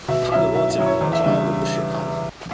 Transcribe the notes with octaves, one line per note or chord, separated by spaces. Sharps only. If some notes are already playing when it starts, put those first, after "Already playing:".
B2 E5
F#3 C#4 E4 E5
B2 E5
E5
F#3 C#4 E4
C#5
E2
E5
C#3 G3 D4 E5